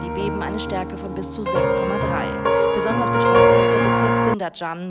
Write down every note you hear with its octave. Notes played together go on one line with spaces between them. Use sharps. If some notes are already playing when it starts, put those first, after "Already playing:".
Already playing: D#2 D#3 A#4
D#3
C#3
C#3
C5
C#2 A#4 C#5
C#2
G#3 A#4 C#5
A#2
A#4
C5
A#1 A#4 C#5
A#2